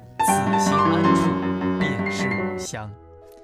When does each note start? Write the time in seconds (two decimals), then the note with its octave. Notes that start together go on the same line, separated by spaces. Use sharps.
0.20 A5
0.28 G2 G5
0.47 G2
0.53 A5
0.66 G2
0.72 D6
0.78 C6
0.85 E3
1.04 F#2 C6
1.23 F#2
1.42 F#2
1.61 F#2
1.80 G2 B6
1.99 G2
2.06 C7
2.19 G2 B6
2.31 C7
2.38 F#3